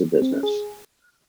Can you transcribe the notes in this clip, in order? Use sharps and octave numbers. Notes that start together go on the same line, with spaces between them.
C4
C#4
G#4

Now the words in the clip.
a business?